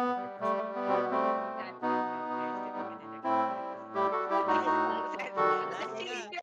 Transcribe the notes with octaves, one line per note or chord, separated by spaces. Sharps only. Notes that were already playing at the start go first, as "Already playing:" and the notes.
Already playing: B3
G3
G3 A3
A3
G3
B3
B2 C4
B3
G3 A3 C4
B2
B2
B2 B3 D#4
B2
B2
G3
A2
A2
A2 C4 E4
G3
A2
G3 E4 G4
F#4 A4
G3
E4 G4
A2
D#4 F#4
A2 D#4 F#4
G3
G3
D#3 F#4 A4
C3
C3